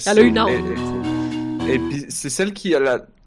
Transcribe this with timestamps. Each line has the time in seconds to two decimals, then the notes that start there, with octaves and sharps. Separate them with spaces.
0.20 E2 E4
0.48 E2 F#4
0.75 B2 F#4
1.03 B2 D#4
1.31 B2 D#4
1.59 E2 E4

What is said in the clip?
Elle a une âme, Et, tu sais. et puis c'est celle qui a la.